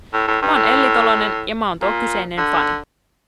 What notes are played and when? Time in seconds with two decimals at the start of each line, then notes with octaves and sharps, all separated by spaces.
0.14 A2
0.28 A2
0.42 G2
0.55 A2
1.82 A#2
2.38 D3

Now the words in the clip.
Mä oon Elli Tolonen ja mä oon tuo kyseinen fani.